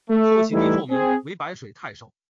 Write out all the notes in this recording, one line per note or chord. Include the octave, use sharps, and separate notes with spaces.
A3
E3 G3 A3 D#4 E4
C4 G#4